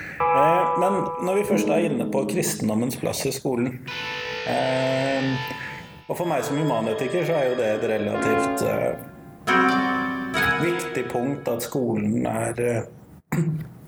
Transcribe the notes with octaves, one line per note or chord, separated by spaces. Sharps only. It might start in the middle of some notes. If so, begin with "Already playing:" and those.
B4 G#5 B5 D6 E6
G#3 A3 D#4
A4 B4
D#4 E4 A4 D#5 G#6
A#2 F4 G4
A3 B3 C#4 F4 F#4 G5
F#3 G3 C4 F#4
D5
E4 A#4 F#5 G#5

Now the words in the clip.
Eh, men når vi først er inne på kristendommens plass i skolen eh, Og for meg som humanetiker så er jo det et relativt eh, viktig punkt at skolen er eh,